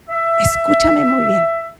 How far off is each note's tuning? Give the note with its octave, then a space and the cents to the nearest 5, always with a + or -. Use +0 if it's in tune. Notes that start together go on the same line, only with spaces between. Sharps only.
E5 +15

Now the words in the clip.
Escúchame muy bien.